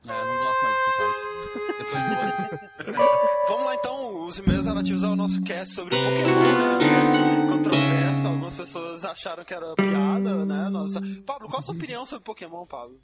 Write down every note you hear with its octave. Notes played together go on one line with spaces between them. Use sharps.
C5
G#4
G5
C#5 D5 B5
F#3 C#4
C3 B4 A#5
E4 F#4
B3 F4
D3 B3 C4 D#4
F#5
C#3 D#5 E5
G3